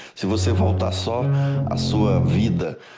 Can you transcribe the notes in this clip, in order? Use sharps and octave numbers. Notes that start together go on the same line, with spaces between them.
F#2
C#3
F1